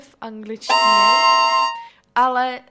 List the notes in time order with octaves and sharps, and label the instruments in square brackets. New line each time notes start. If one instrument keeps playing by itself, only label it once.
[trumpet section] E5 C6 [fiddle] A#5